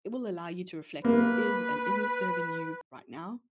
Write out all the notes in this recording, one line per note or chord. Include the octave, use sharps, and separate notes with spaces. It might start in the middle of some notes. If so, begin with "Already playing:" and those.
A#3 B4